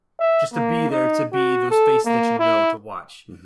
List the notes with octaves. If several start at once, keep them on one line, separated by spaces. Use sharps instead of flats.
E5
A#3
D#4
F#4
A4
A#3
E4